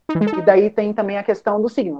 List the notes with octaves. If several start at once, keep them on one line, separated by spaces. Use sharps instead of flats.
D#4
E3
G#3
A4
D#4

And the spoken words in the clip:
e daí tem também a questão do signo.